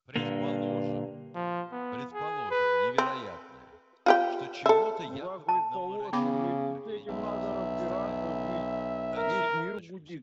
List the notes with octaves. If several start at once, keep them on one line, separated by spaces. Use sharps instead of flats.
G2 A#2 D3 A#3
F3
B3
G#4
B4
C4
F4 G4 G5
A4 E5
A5
C#3 B3 B5 D6
B1 E5
A#4